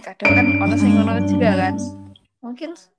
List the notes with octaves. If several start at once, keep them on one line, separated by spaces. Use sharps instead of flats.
G2 C#4 D4 D7